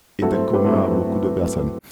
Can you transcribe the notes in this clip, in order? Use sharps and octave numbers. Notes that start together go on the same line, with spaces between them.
G2 F#3 A3 C4 E4 F#4 A4
A4 C5
G4 B4
G2 F#3 A3 C4 E4 F#4 A4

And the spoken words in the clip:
était commun à beaucoup de personnes.